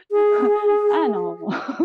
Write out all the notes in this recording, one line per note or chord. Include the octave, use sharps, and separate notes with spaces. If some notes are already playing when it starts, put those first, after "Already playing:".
G#4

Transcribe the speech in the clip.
あの、